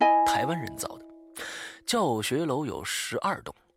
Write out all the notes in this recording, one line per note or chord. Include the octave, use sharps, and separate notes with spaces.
E4 D#5 G#5